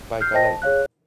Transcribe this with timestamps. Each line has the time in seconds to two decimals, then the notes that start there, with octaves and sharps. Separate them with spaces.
0.21 F6 G6 C7
0.34 C5 D#5 G5 A5 A#6
0.46 A5
0.62 G#4 C#5 F5 F#6